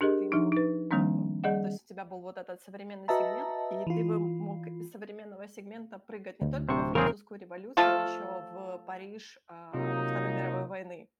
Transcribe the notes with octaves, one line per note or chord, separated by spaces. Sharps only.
D4 G4 G#4 A#4 D#5
F3 D4 D#4
D#4 B4
D#3 F3 G3 A#3 C4 D4
G3 G#4 D5 D#5 F#5
F#4 B4 D#5 E5 A5 A#5
E3 F4
D2
D1 C3 C5 C#6
E2 C#3 C4 G#4 A#4
F3 A3 F4 A4
C3 F#3 A#3 D#4 F4